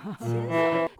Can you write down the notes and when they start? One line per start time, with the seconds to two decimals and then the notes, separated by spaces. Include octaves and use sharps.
0.22 A#2
0.50 E3